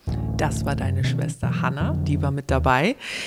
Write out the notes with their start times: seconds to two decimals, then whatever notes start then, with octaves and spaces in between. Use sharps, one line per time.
0.07 D1 A1 D2
0.84 F#2
1.04 B2 D#3 F3 C#4
1.43 G2 B2 E3 F#3
1.80 F2 D3 F3 F#3
2.49 D#2